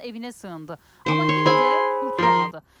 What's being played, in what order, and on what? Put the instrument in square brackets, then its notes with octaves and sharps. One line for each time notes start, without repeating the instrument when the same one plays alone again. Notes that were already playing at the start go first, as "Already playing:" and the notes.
[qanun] D#3 C5 [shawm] C6
[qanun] C#5
[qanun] G#4 E5 G#5 [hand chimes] C5 B5
[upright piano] F3 A#4 [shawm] C6